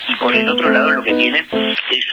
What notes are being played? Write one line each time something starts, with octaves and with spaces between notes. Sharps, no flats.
B3
A3
B3
A3 C4
B3 D#4
A3 C4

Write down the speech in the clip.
y por el otro lado lo que tiene es